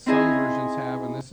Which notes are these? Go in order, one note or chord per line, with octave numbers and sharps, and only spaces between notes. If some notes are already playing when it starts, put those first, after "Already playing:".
C4 D#4 E4 G#4 D#5 G#5